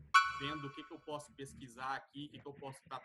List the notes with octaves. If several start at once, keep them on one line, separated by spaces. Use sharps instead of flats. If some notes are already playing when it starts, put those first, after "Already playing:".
C#6 E6 F#6 D7